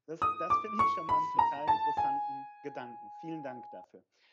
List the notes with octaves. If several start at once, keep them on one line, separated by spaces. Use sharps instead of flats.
D#6
D6
C#6
B5
A#5
A5
G#5